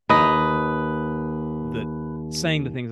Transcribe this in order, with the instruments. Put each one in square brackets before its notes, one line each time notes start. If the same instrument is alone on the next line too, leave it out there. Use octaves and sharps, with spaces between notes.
[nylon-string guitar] D#2 [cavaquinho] B4 D#5